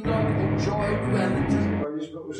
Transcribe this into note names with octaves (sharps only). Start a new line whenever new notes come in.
D#1 G#1 G#2 D3
A1
B2 G3
F1 G#2 D3 C#4
F#2 G#3